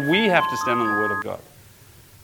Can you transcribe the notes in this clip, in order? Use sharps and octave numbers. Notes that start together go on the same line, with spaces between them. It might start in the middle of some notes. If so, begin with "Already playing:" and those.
Already playing: G#6
A5
C6
D#6
G#6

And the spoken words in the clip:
we have to stand on the Word of God.